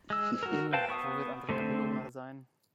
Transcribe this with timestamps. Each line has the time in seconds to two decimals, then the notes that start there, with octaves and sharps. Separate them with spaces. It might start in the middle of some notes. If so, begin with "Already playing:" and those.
0.10 G#3 E6
0.43 F#4 A#4
0.73 B4 C5 F5 G5 A5
0.89 B3 C#6 D#6
1.49 D3 A3 C4 C5